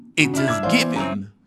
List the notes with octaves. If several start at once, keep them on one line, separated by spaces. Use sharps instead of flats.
C#3 F#4
C#3 D4 E4 F6
D6 E6 G#6
E3 C5 D5 F5
C#3 E3 C4 C#4 G#5 A#5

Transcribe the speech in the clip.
it is given